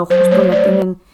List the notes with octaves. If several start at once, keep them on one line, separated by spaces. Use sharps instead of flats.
F#3 C5
A3 C#5
F#3 D5